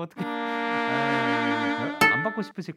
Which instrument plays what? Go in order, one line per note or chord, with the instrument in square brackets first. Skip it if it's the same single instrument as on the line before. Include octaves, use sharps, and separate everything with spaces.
[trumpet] A#3 [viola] D4
[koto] A4